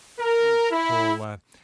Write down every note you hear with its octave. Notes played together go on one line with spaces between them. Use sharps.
A#4
E4